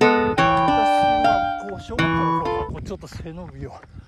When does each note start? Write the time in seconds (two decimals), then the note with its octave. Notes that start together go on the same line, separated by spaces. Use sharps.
0.01 G#3 B3 A4
0.38 E3 C#5 G5
0.68 D4
1.24 F5
1.99 E3 C#6
2.45 F4 A4